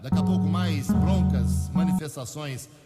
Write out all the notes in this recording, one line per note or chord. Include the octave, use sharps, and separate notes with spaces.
G#2 F#3
G#3
E2 C#3 F#3
F#3